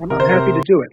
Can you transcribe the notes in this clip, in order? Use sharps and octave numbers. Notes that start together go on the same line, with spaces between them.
C3 A#4
C5
A#4
C3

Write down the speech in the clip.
I'm, I'm happy to do it.